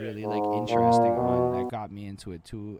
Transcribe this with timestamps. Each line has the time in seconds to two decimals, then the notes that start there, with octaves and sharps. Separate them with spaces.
0.23 G#2
0.69 A#2
1.16 B2